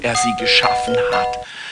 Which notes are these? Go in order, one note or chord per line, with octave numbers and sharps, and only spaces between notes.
F#5 D#6
B4
D#5 F#5 B5
B4
D#5 F#5 B5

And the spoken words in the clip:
er sie geschaffen hat.